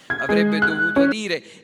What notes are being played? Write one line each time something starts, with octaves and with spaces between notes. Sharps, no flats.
G#6
G#3
F#6
C#4